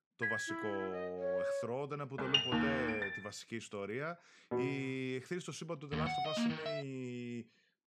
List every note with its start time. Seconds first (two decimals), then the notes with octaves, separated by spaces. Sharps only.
0.22 G#6 B6
0.47 E4
0.92 D#5
1.18 C#5
2.18 C2
2.34 F7
2.52 D#2
2.88 D7
3.02 A6
4.51 B2
5.93 D#2
6.07 F#5
6.26 D#5
6.37 A#3
6.50 D#3
6.66 E5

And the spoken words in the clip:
το βασικό εχθρό, δεν αποτελούν ποτέ τη βασική ιστορία. Οι εχθροί στο σύμπαν του The Last of Us είναι οι,